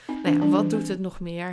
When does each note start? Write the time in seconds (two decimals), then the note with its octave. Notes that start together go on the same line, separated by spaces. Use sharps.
0.09 C4 D#4
0.25 E3 D4
0.42 G3 D4
0.58 E3
0.74 C4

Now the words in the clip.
nou ja, wat doet het nog meer?